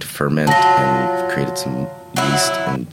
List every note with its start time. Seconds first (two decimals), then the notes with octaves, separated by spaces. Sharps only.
0.47 F#3 F4 A5 A#6
2.16 F#3 E4